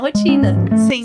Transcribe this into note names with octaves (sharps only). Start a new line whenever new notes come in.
G#3
C#4
G#2
F3
A3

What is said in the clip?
rotina, Sim.